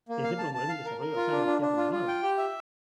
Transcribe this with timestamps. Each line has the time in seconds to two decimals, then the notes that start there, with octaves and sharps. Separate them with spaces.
0.09 A#3
0.24 F5
0.38 A5
0.54 A5
0.69 F5
0.85 A#4
1.01 A#4
1.16 F4
1.31 D4
1.47 D4
1.62 D4
1.77 F4
1.92 F4
2.08 G5
2.23 G4
2.38 E5